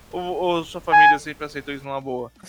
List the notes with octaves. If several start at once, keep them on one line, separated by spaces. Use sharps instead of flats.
G#5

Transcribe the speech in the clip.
Ou, ou sua família sempre aceitou isso numa boa?